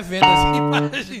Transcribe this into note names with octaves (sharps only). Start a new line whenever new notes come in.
D3 F#5 A#5